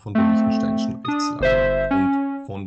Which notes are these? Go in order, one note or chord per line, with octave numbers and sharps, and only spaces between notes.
A3 C4
D4 D#6
G1 C5 E5
C#4